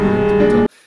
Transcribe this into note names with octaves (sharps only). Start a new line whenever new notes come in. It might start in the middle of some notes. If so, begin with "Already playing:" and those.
Already playing: G2 D#3 G#3
A#2 G#3 D4